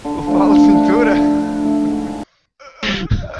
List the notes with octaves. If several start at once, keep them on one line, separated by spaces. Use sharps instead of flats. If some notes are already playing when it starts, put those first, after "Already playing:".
D3
F3 A3 D4
D3
F3 A3 D4
D3
F3 A3 E4
D3
F3 A3 E4
G#2